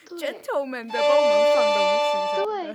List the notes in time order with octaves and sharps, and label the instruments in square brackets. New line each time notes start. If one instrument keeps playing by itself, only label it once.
[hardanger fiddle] D5 A5